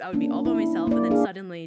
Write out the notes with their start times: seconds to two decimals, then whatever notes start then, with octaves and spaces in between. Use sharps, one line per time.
0.13 A#3 C#4 D4
0.45 E4
0.87 A#3 D5
1.11 D4 G#4 F5